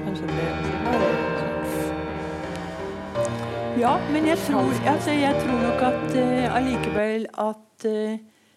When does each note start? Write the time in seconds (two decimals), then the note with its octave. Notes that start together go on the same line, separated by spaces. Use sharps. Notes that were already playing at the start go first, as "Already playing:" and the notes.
Already playing: F1 D#3
0.28 D#2
0.64 F1
0.85 A#4
0.93 C5
1.00 F1 D5
1.36 D#3
1.72 D#2
2.08 F1
2.44 A#1
2.79 G3
3.15 A#2 D5
3.51 A#3
3.87 A#1
4.23 G3
4.59 A#2
4.94 A#3
5.30 D#2 D5
5.48 C5
5.61 C5
5.66 A#3 D5
5.85 D5
6.03 D#3
6.38 D#2
6.74 D#2 A#4